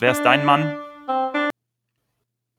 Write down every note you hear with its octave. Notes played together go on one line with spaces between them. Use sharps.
D4
C4
D4